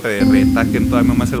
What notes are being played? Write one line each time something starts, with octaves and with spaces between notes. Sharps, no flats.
C4